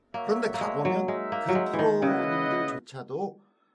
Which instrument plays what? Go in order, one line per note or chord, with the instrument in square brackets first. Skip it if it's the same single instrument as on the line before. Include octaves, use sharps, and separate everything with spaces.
[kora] A#3 [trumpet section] F#4 C#5 E5
[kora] A#3
G#3
F#3
[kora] G#3 [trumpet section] D#4 A#4 E5
[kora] A#3
F#3
G#3
E3
D#3
[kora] C#3 [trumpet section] E4 B4 D#5 F#5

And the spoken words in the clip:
그런데 가보면 그 프로님들조차도